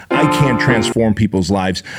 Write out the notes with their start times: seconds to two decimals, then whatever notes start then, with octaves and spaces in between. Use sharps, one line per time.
0.11 D3 F3 C4 F4
0.68 C3 A#3 F4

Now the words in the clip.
I can't transform people's lives.